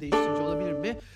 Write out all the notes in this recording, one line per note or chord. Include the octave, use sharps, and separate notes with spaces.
D4 A4 D5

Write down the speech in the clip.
değiştirici olabilir mi?